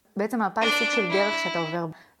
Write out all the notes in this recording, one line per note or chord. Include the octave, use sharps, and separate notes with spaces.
D4
E4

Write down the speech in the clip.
בעצם המפה היא סוג של דרך שאתה עובר.